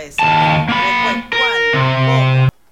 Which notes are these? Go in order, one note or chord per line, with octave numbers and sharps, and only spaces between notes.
D#2 A5
A#3 B5
A#4
C3